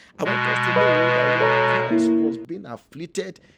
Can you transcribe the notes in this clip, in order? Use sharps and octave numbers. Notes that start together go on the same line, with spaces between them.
B2 G#3
B4 D#5
A4 C#5 A#5
A#3 E4